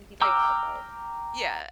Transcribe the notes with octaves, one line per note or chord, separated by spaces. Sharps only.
G5 A#5 D6 E6 F6